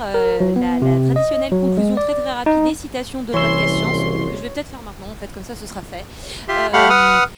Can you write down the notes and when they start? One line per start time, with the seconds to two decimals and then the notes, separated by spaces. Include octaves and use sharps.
0.14 A#4
0.40 F#3
0.56 B3
0.82 C3
1.16 D#5
1.52 F#3
1.77 G#3
1.97 D5
2.46 D#4
3.34 F#1 C2 E3 C#5 E5 C6
6.48 F4 G4 E5 C6
6.73 A3 G4 F5 F#5 B5
6.90 B4 F#5 D#6 F6